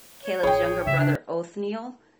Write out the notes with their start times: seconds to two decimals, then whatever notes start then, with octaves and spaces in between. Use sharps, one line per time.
0.23 C#5
0.43 A1 G#4 C#5 G5
0.86 C#3 E5
1.00 D4